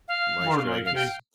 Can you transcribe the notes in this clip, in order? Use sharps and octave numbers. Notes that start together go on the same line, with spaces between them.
F5
F5
G5